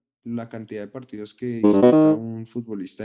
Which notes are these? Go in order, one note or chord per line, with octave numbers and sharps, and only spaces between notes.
G#2
G2
B2
D#3